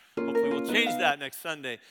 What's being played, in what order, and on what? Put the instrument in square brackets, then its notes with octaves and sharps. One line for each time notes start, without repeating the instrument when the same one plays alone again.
[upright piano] A#3 C#4 [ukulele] F4
[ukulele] A#4
[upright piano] A#3 C#4
[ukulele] F4
[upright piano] B3 D#4 [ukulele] B4
[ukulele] F5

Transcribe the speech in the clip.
Hopefully, we'll change that next Sunday.